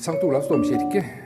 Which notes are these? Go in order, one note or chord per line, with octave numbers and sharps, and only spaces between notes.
C#5
D5
D4
F#5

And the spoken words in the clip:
Sankt Olavs domkirke